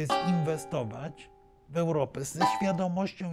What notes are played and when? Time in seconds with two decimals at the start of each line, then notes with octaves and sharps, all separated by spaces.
0.10 C#4 G4
2.41 G5 A5 B5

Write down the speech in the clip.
jest inwestować w Europę ze świadomością